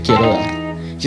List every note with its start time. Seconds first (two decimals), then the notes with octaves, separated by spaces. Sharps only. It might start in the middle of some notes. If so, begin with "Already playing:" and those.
0.09 A4
0.16 C4
0.23 D#4